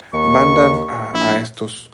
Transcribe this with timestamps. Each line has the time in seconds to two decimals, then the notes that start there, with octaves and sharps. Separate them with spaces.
0.13 D#2 C#6
1.14 A#1 E4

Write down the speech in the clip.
mandan a, estos,